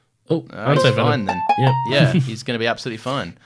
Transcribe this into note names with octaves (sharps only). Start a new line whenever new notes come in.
C5
A5
G#5
A#5
E4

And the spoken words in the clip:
Oh, oh, he's anti-venom. fine then. Yeah. Yeah, he's gonna be absolutely fine.